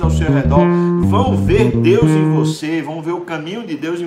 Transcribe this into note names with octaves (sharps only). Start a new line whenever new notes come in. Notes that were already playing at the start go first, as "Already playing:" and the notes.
D#2
C#3
D#2
F3
G2
G2
F1
B2
A#2
D#3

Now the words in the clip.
ao seu redor vão ver Deus em você, vão ver o caminho de Deus em